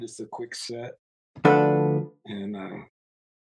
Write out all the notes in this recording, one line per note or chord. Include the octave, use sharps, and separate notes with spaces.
D2 F3 D4 A4 B4 F#5